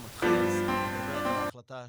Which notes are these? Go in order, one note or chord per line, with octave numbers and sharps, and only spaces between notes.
G2 F3 B3 D4
C4
D4
C4
D4